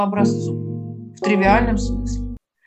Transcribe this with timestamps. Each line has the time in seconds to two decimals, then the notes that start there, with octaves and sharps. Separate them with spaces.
0.17 A2 D#3 G#3 A#3 F4
1.22 F#4 C#5 G#5 D6
1.45 G1 G2 A#3 B3